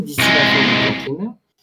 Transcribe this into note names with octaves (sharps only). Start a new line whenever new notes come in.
C2 G#3